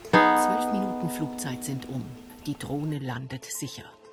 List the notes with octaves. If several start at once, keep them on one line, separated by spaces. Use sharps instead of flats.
B3 D#4 G#4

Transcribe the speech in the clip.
Zwölf Minuten Flugzeit sind um. Die Drohne landet sicher.